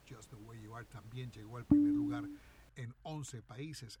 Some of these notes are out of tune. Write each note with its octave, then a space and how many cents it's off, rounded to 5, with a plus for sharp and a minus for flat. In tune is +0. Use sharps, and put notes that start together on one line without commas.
D4 -5